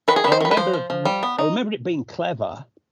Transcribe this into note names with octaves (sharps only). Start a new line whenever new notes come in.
D#3 B4
G#4
D#3 B4
C5
D#3 B4
B4
F3 C5
F3
F3
G3
B3
D#4